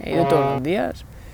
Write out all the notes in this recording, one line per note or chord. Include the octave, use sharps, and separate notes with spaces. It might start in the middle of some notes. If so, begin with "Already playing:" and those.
C#3